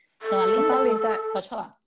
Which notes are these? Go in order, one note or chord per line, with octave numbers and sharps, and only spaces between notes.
A4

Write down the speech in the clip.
Então, além da Thalita, pode falar.